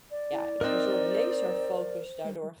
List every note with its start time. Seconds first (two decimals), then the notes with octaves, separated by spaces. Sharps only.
0.10 D5
0.32 E4
0.61 C4 D#4 A#4 C5 F#6